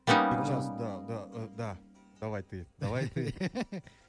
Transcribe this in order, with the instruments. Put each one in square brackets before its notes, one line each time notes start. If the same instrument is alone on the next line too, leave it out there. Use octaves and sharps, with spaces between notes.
[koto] G3 A#3 B3 C#4 D#4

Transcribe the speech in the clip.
У нас, да, да, э, да. Давай ты, давай ты.